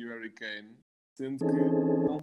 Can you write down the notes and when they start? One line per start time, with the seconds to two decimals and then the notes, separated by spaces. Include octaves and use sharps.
1.41 E3 C4 C#4 D#4 G#4 A4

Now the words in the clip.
e Harry Kane, sendo que não